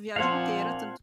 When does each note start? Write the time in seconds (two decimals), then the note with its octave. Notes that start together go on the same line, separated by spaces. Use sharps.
0.16 A#2 F3 C4 F4 F5 F#5 G#5 A5